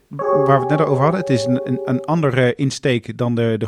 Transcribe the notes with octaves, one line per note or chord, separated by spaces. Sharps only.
G4 G#4 C#5